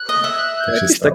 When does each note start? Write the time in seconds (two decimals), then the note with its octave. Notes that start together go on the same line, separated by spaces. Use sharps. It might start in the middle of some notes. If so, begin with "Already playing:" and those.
Already playing: F#6
0.09 D#5
0.24 E5
0.60 G6
0.67 G#6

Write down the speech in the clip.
tak Jakieś się stało.